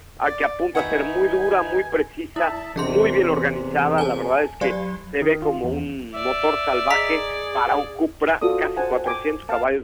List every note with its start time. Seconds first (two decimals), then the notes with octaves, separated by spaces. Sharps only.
0.23 D5
0.75 D#3 D#4 B4 E5 F#5 G#5
2.36 E4 E5 A5
2.76 E2 C3 E3 G#4 C6
3.98 G#5 A5
4.61 F#3 G4 D5
5.22 D#3
5.42 F4
5.64 E2
6.14 D5 E5
6.90 G#4 D#5 A#5 B6
8.42 F4 F#4 A4 D5 D#6
8.77 C5 F#5 G#5 A5
9.04 G5 G#5 D6
9.49 A#4 F5 A5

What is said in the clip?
a que apunta a ser muy dura, muy precisa, muy bien organizada. La verdad es que se ve como un motor salvaje para un Cupra, casi 400 caballos